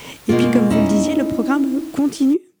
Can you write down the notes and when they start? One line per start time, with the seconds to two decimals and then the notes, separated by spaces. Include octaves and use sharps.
0.29 B2 G#3 A#3 F4
0.71 C#4 D#4 E4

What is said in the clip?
Et puis, comme vous le disiez, le programme continue